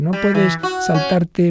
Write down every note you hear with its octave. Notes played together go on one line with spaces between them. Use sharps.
G3
E3
F#4
C#4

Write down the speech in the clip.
no puedes saltarte